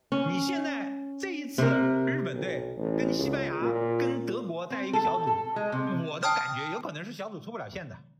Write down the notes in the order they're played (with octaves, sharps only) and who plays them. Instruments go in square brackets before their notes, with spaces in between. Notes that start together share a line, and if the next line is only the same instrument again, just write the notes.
[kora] C#4
C3 A#4
[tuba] B1
A1
C#2
A#2
[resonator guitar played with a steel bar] C4
A4
A4
G#3
C3
[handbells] G5 A5 D#6 F6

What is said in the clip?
你现在这一次日本队跟西班牙、跟德国在一个小组，我的感觉有可能是小组出不了线的。